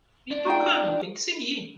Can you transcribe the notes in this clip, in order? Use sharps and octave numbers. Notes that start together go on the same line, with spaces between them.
D4
D#4 F4 G5